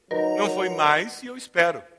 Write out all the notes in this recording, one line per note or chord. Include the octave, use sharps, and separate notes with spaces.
F#3 D#4 A#4 B4